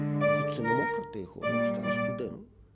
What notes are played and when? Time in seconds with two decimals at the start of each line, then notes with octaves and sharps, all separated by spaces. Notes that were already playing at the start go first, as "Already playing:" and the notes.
Already playing: D3 G#3
0.21 D5
0.62 A#4
1.42 A#2 G3 D5
1.84 D5